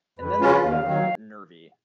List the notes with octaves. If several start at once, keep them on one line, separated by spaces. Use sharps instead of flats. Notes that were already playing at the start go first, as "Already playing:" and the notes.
F2 B4
C#3 G#3 C#4 F4
D#2 F5
D#3 F#3